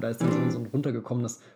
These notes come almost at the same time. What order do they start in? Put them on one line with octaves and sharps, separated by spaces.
E3 G3 C4 D4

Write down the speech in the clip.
Da ist dann so, so ein runtergekommenes